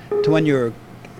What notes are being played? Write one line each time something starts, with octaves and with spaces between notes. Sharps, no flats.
G#4